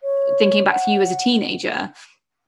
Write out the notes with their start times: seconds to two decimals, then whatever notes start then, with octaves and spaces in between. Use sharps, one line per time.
0.02 C#5
0.70 F#5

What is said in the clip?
thinking back to you as a teenager